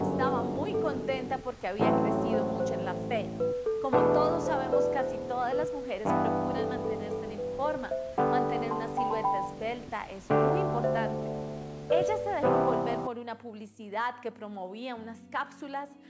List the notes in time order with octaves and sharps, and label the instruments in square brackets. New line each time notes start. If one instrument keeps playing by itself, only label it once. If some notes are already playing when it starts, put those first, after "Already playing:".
Already playing: [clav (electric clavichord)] G1 F#2 F#3
[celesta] B4
A4
[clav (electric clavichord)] A1 A2 F#3 C4 [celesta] B4
[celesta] C5
C5
B4
A4
[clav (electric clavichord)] E2 B2 A3 D4 [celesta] B4
[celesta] C5
B4 D5
C5
B4
[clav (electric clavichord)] G2 E3 B3
[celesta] A4
A4
A4
B4
C5
C5 E5
[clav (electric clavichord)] D3 G3 B3 [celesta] D5 F#5
[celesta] A5 C6
G5 B5
A5 C6
G5 B5
[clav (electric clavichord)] D2 D3 A3 D4 G4
[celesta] C5 E5
B4 D5
[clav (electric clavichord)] C3 E3 G3 B3 [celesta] C5